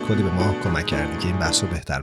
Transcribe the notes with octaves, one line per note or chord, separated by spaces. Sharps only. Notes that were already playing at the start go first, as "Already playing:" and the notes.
Already playing: B2 A3 D4 F#4
B2
A3 D4 F#4
G#2
E3 A3 D4
G#2
E3 A3 D4